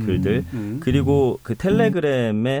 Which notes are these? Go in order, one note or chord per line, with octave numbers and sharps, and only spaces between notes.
C#3 F#3 C#4
F#2 D3 A#3 C#4
C#3 F#3 C#4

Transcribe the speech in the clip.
음, 글들 음. 그리고 그 텔레그램에